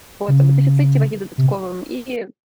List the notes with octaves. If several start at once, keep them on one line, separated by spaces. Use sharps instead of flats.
C#3
C3